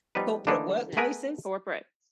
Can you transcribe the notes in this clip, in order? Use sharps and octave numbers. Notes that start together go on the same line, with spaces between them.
F3 G3 B3 D#4 B4
D3 E3 A3 A#3 D4 D#4
A3 B3 G#4 A#4 B4 G#5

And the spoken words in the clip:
corporate Business, workplaces. Corporate.